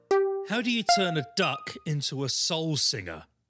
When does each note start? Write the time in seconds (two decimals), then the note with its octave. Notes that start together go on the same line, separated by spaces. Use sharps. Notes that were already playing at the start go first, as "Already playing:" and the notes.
0.11 G4
0.89 F5
1.42 D#6